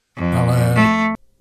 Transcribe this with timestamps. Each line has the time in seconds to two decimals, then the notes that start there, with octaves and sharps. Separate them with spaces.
0.17 F2
0.75 A3